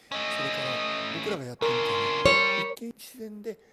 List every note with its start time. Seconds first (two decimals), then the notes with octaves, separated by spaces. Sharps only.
0.12 A3 C#4 D#5
1.62 C#3 D4 F4 A#4 G#5 C6
2.26 G3 C#5